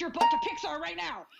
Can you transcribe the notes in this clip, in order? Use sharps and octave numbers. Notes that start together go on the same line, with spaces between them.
A#5